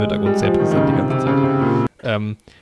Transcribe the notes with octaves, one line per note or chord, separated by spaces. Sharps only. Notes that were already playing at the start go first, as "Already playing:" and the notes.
Already playing: G3 G#3
G3
F3
D#3
D#3
C#3
C3
C3
C#3
C3
A#2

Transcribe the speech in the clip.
Hintergrund sehr präsent die ganze Zeit. Ähm,